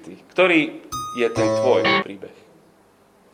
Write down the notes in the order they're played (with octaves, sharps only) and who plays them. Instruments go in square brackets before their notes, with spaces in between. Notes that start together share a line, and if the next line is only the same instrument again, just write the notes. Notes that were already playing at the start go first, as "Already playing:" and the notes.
[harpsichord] D#6
A2
[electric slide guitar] G3 C#5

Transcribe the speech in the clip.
ty? Ktorý je ten tvoj príbeh?